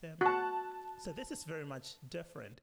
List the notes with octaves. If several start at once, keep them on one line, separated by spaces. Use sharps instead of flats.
F#4 A5 F#6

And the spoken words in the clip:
them. So this is very much different.